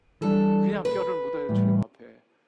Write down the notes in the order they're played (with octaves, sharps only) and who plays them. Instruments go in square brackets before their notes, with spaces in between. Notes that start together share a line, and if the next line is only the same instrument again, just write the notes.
[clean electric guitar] E3 G3 D4 [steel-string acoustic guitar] A4
[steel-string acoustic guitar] B4
[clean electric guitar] A2 E3 G3